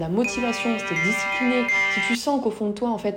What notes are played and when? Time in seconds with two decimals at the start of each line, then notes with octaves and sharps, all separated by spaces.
0.24 G3 D#7
0.60 D#7
0.96 C7
1.32 D#7
1.68 G3 C7